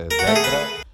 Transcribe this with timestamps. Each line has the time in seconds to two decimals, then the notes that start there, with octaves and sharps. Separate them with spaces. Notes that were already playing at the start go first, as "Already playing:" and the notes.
0.11 A#4
0.19 F#4
0.27 A3
0.36 G#4
0.44 B4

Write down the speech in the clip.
δέντρα